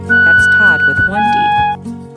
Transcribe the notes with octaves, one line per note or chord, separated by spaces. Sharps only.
F#6
G#5